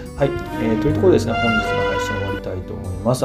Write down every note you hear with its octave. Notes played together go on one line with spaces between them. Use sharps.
F4
D#4
A#3
F5
B4